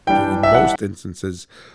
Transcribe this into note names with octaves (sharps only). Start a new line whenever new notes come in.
E3 G3 D4 G5
E5
F#5